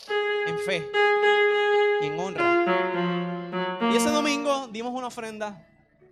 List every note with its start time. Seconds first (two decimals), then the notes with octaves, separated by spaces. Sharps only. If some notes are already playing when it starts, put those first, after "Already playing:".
0.08 G#4
0.94 G#4
1.23 G#4
1.52 G#4
2.38 F4
2.67 F#3
2.94 F3
3.52 F#3
3.81 A#3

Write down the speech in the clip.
En fe y en honra. Y ese domingo dimos una ofrenda.